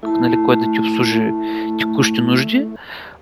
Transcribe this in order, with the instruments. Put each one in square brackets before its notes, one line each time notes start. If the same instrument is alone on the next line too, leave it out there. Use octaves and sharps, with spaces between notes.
[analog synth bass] A3 [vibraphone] E4 A5